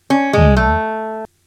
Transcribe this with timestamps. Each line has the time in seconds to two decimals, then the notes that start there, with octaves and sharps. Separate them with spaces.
0.10 C#4
0.33 G#3
0.57 A3